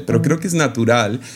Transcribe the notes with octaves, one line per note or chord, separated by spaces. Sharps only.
E3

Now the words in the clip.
Pero creo que es natural